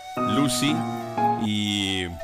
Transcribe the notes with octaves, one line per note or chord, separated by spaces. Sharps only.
B2 D#5 D#6
A#2
A#2 G#4 G#5